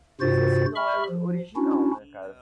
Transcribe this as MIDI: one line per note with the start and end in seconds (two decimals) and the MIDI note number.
0.21 0.65 43
0.21 0.65 48
0.21 0.65 65
0.21 0.65 66
0.21 0.65 72
0.21 0.65 93
0.76 1.03 76
0.76 1.03 83
0.76 1.03 85
0.76 1.03 89
1.10 1.39 53
1.56 1.91 61
1.56 1.91 62
1.56 1.91 64
1.56 1.91 66